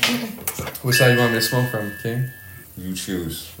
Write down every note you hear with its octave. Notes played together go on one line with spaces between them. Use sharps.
G#6 A6 E7 F#7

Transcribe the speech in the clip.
Which side you want me to smoke from, King? You choose.